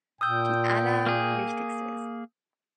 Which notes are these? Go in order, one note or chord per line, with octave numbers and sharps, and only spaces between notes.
A#2 G5 D#6 E6 G6
A#3 G#4